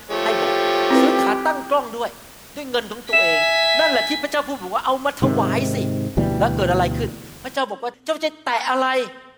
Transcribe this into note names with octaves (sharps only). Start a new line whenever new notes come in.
F3 A3 G4 C#5
C4 E4 B4
E5 G#5 B6 E7
G#2 C3 D#3
D2 B2 E3 G3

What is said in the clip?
ให้โบสถ์ซื้อขาตั้งกล้องด้วยด้วยเงินของตัวเองนั่นแหละที่พระเจ้าพูดบอกว่าเอามาถวายสิแล้วเกิดอะไรขึ้นพระเจ้าบอกว่าเจ้าจะแตะอะไร